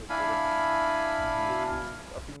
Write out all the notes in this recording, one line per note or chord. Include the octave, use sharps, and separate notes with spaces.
D4 E4 F5 G#5 B5